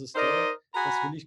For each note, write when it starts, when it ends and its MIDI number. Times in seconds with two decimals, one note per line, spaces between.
0.16 0.52 63
0.16 0.52 70
0.16 0.52 72
0.16 0.52 74
0.16 0.52 75
0.75 1.07 66
0.75 1.07 80
0.75 1.07 82
0.75 1.07 83